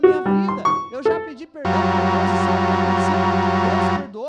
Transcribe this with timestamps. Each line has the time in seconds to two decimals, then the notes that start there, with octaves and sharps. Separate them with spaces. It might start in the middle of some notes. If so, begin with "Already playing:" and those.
0.03 F#4
0.26 G3
0.48 C6
0.65 C#6
1.05 A4
1.65 F#2 F#3 G3 F4 C#5 A#5